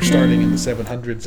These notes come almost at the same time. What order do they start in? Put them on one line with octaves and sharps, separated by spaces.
F3 B3 D4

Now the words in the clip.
starting in the 700s